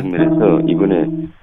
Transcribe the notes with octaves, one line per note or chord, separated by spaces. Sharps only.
E3 D#4 E4